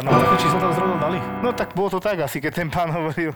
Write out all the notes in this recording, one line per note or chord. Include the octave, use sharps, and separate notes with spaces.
C2 G2 F3 B3 F#4 D6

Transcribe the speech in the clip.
No. A také číslo tam zrovna dali? No tak bolo to tak asi, keď ten pán hovoril.